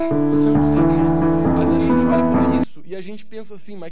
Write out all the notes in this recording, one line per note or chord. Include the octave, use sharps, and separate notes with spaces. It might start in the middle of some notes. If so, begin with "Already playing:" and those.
Already playing: E4
D3
D3
D2
E3
E3
E3
F2
E3
B3
E4
F2